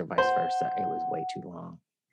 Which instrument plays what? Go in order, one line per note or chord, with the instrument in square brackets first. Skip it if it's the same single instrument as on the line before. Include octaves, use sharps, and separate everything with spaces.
[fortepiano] C5 [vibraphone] F#5